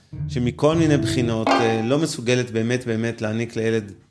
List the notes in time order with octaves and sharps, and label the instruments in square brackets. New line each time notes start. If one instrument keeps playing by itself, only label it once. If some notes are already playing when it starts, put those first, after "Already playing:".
[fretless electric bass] E2 D3 D#3
[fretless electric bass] B1 G2 D3 [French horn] E4
[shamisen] C#4 F4 G4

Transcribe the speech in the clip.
שמכל מיני בחינות לא מסוגלת באמת באמת להעניק לילד